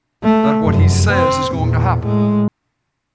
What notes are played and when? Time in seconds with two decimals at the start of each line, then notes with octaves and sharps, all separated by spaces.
0.23 A3
0.63 F1 F#2
1.10 C4
1.55 E2 A#2
2.01 A2 G#3